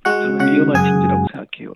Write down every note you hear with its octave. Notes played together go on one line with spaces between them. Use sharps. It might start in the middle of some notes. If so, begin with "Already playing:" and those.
G#3 F#4 F#5
C#3 F#4 F#5
F#2 G#4 G#5